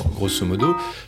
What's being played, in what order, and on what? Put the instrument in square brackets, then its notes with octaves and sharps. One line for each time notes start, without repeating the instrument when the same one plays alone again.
[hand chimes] C#4 D#4 F#4
[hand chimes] F4 A#5 [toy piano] A5 D#6